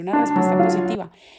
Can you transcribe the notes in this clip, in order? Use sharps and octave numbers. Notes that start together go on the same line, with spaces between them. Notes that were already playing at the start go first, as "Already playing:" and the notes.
D4
F#3
F4